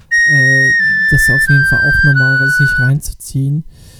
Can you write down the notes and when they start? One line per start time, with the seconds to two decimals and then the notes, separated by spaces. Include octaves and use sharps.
0.12 A#6
0.80 A6
1.47 G6
2.15 F#6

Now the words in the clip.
äh, das auf jeden Fall auch nochmal sich reinzuziehen.